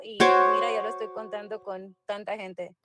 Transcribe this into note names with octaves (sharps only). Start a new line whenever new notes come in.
F#4 C5 C#5 D6